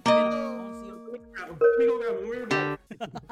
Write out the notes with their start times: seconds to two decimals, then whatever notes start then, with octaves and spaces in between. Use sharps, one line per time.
0.06 A#3 D#5
1.61 A#4 C#5
2.51 D3 G4